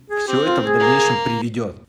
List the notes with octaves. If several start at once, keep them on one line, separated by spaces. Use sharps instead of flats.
G#4
C4 G4
F4
G#4
A#3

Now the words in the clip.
все это в дальнейшем приведет.